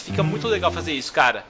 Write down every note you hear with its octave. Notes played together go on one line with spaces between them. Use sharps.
G2
D#3
F#3
D3
F2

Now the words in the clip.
Fica muito legal fazer isso, cara.